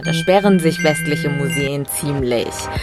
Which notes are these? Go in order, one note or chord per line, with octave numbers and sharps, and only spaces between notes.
E3 G6 D7 G7
F3
F3
F3 G6 C7 F7
E3
C7 F7